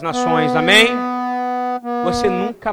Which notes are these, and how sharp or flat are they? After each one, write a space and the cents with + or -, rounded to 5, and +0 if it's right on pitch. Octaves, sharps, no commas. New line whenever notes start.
B3 +10
B3 -45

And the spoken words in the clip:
nações. Amém? Você nunca